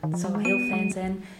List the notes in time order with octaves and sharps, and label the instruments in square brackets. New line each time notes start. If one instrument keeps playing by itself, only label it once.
[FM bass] D#3
F3
G3
G#3
[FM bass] B3 [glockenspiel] D#7
[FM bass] G#3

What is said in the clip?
Het zou heel fijn zijn